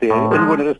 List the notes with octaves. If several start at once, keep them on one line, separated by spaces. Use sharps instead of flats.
A2
F3 G#3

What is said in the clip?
die inwoners